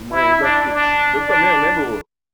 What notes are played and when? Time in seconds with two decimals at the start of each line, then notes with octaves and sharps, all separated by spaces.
0.12 E4
0.41 D4
0.70 D4
1.27 D4